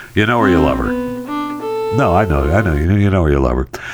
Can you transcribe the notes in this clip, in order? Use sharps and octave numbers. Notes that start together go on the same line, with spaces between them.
C4
B3
D4
A4
F4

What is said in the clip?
You know or you love her. No, I know, I know. You know, you know you love her.